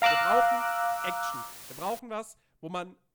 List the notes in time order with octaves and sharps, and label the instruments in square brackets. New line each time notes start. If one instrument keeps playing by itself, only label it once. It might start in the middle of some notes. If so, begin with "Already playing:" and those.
[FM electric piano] F5 A#5 D6 E6 F#6